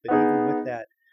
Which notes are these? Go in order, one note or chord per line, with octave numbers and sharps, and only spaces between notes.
B3 D#4 G#4